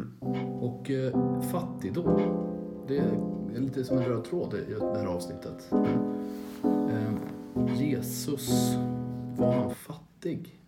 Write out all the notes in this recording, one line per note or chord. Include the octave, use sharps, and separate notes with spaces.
C3 G3 B3
C3 G3 B3
F3 G#3 D4 G4 B4
F3 G#3 D4 G4 B4
C4 F4 C5 D#5
C4 F4 C5 D#5
G#3 B3 D4 G#4
G#3 B3 D4 G#4
B2 G#3 B3
B2 G#3 B3
G#3 B3 F4 B4 D#5